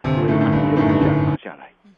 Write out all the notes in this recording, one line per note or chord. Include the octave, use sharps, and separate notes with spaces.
G1 C3
A#2
F#2 A2 D#3 A3
A2
G1 G2
G2
F#2 A2 D#3 A3
G2
G1 A2